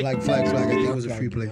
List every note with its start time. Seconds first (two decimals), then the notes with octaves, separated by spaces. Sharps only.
0.13 F2 B4
0.25 G2 E5
0.35 F2
0.42 G2 G4
0.57 A2 G4
0.72 G4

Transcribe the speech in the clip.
Flag, flag, flag. I think it was a free play.